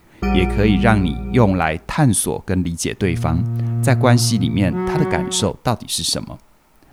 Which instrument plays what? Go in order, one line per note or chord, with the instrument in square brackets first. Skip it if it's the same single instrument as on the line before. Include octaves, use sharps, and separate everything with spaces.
[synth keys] A#1 G3 F#5 D7 D#7
[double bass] A#2
F#3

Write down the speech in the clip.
也可以让你用来探索跟理解对方在关系里面他的感受到底是什么。